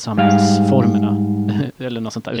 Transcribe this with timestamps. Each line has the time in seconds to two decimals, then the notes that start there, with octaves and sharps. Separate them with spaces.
0.18 G#2 G3 F5